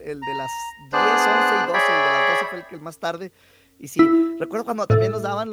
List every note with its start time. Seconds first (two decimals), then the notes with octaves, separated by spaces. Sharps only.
0.22 A#5
0.93 B3 D4 G#4 C5 D5 F#6
1.74 G#4 C#5 D5 E5 G5 B5
3.99 E4
4.90 A2